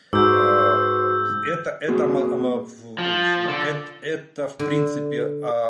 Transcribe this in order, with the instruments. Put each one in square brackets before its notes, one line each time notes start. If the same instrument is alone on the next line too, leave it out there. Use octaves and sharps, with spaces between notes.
[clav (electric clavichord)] G#2 [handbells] F#4 D6 [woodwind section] B4 C5 [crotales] E6 G6
[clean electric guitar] A#3 C4 F#4 G#4 B4
[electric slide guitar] F3
D3
[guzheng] D3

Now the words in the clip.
Э, это, это, это, в принципе